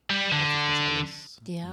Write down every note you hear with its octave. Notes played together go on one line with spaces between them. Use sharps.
G3
D3